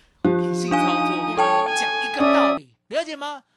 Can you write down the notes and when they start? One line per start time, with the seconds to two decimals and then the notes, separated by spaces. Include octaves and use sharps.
0.24 F3 G4
0.71 D4 D#4 F5 G#5 D#6
1.37 A4 C#5 G5 A5
1.69 G#5
2.20 C#4 D5 E5 D#6